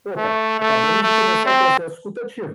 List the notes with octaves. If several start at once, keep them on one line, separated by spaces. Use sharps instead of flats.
A3
A3
A3
C4